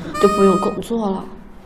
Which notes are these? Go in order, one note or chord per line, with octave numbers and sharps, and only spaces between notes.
D#5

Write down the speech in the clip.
就不用工作了，